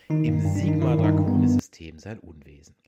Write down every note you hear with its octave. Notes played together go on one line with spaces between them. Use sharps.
D#3 D#4
G2
G2
D4
D#3 D#4
D#3 E4
G2
D#4
G2
B3
D#3